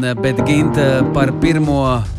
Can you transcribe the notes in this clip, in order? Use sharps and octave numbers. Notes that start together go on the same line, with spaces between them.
G3
F1
A#2
G3
D#3
D#3
D#3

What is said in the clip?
bet Ginta par pirmo,